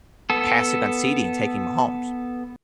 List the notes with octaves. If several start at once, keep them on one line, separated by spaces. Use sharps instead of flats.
B3 A4